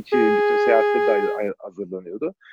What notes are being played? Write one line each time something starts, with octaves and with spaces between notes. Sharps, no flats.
G#4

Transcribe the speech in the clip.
içi, bütün seyahatleri de hazırlanıyordu.